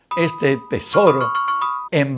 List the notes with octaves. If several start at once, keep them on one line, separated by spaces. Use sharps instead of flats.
B5 D#6
C#6 F6
B5 D#6
C#6 F6
C#6 F6
C#6 F6
B5 D#6